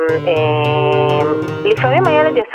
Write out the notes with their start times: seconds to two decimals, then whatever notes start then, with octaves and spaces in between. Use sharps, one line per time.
0.09 D3
0.36 B2
0.65 C3
0.92 C3
1.09 F3
1.20 D#3
1.42 F3
1.48 D#3
1.77 C3
2.05 D#3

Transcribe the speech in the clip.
אמ, לפעמים הילד